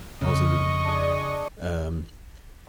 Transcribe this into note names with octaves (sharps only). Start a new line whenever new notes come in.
F2 C#3 D#5 C#6
D4 G#4